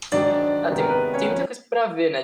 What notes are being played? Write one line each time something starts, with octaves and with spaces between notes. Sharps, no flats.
G#2 D#3 F#3 D4 D5
C3 D#3 G#3 B3
A#4
B4
C#4 C#5
F3